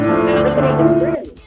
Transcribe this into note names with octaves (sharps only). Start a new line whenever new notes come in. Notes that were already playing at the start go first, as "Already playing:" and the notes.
Already playing: A2 D4
F3 A3
D2
D3 A3 C4
A#2 E4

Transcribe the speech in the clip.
Es de los Es de los 2000. 2000.